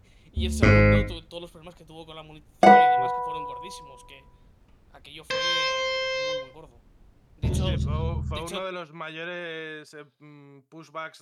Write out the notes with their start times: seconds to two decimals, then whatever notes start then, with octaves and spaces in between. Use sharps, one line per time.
0.36 D2
0.63 G#1 G#2
2.63 B4 F#5
5.31 C5
7.43 D#1 C#2 F#3